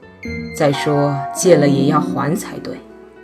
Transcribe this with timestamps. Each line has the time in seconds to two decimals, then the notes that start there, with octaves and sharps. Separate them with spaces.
0.23 E2 A#3 C7
0.73 F5 G5 A#5 C#6
1.43 F3 F#3 C4 D4 F4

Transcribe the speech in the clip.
再说借了也要还才对。